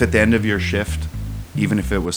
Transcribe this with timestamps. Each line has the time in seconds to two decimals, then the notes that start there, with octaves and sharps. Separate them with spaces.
0.01 E2
0.37 G#2
0.56 F2
0.88 D#2
1.13 G#1
1.55 D3
1.82 B1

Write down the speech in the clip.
at the end of your shift even if it was